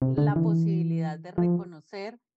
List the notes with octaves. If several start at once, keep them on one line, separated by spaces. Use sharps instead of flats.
C3
D3
E3
F3